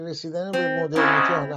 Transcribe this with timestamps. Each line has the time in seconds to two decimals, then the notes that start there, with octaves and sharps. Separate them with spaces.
0.53 C4
0.96 C#2 G#2 C#3 C4 C#4 E4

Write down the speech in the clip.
رسیدن به مدرنیته حالا